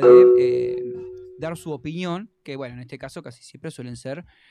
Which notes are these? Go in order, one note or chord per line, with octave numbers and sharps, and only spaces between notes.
F#4 B4